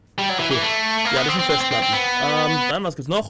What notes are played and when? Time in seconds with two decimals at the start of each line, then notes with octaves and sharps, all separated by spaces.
0.18 G3
0.29 F#3
0.39 E3
0.51 E3
0.62 A3
1.05 A#3
1.17 B3
1.28 C4
1.39 C4
1.49 C4
1.61 C4
1.71 C4
1.82 C4
1.93 B3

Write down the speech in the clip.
Okay, ja, das sind Festplatten. Ähm, dann, was gibt's noch?